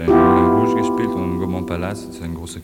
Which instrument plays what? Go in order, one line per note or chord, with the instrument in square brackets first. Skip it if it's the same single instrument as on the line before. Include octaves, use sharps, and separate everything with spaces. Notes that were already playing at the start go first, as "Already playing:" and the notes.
[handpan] B3 E4 F4 G4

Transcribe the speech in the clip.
in Moulin Rouge gespielt und Gaumont Palace, das ist ein großes